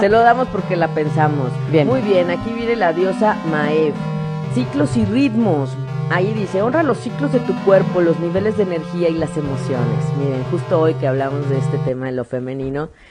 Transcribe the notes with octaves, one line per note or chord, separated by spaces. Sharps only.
D3 F3
D#3 G3
C3 D#3
C3
B2
C3
G3 B3
G#3 C4
G3 B3
F3 G#3
G3 B3
F3 G#3
D#3 G3
C3
B2 D3
C3
B2
C3
C3 D#3
D3 F3
B2 D3
B2 D3
D#3 G3
G3 B3
G3 B3
F3 G#3
D#3 G3
D3 F3
B2
C3
D3
C3 D#3
C3
B2 D3
C3
B2 D3
C3
B2
C3
C3 D#3
C3 D#3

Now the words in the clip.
Se lo damos porque la pensamos. Bien. Muy bien, aquí viene la diosa Maev. Ciclos y ritmos. Ahí dice, honra los ciclos de tu cuerpo, los niveles de energía y las emociones. Miren, justo hoy que hablamos de este tema de lo femenino,